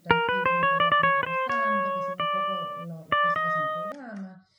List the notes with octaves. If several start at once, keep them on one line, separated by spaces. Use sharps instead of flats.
A#4
B4
C5
C#5
D5
D5
C#5
B4
C5
C#5
D5
D5
D#5